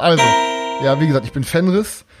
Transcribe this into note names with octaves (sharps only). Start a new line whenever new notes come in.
C4 E4 A#4 G5 A#5